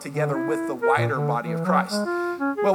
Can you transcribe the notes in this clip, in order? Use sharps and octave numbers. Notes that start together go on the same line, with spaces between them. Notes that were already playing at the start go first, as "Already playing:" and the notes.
D3
E4
A#4
A#2
D3
E3
F#3
G#3
F4
C#4
G#4